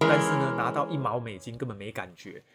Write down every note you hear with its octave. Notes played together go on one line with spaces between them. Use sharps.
E3 G#3 C#4 A#4